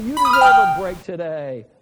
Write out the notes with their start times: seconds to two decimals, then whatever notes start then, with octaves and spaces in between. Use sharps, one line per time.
0.17 B5
0.25 D#6
0.33 F6
0.41 G5